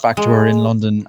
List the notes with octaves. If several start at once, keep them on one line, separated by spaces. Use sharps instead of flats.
G#3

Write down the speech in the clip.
back to her in London